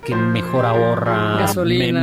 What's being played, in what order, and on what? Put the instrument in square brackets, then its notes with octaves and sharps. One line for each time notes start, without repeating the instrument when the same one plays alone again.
[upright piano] A#4
[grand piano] F3 [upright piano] C5
[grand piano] A#2
[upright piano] G4
G#4
[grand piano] F3 [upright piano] A#4
[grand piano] F3 [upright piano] G#4
[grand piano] G3 [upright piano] G#4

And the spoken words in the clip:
que mejor ahorra, Gasolina,